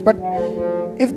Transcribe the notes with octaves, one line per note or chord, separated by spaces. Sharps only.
F#3
F3
G#2
F3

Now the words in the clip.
But if